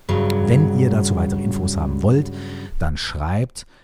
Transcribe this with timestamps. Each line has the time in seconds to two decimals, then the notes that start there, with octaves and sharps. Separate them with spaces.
0.09 G2 C#3 F#3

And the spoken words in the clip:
Wenn ihr dazu weitere Infos haben wollt, dann schreibt